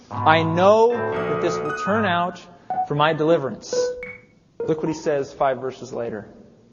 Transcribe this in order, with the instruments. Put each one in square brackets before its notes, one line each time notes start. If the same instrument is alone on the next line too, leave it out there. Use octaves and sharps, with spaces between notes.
[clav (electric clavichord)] G#2 B2
[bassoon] D2 [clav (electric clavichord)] A2 C4 A5
[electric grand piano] A#1 D#6 [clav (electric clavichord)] A#3 D#4 E5
[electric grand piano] D#6 F#6
[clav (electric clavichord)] G#2
[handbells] F#5
A6
E4
B4
C#7
A#4
A#5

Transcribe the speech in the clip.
I know that this will turn out for my deliverance. Look what he says five verses later.